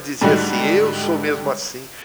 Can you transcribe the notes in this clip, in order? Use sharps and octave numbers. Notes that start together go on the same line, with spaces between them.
G#2 D3 G3 A3 D#4 F#4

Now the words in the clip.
dizia assim: Eu sou mesmo assim,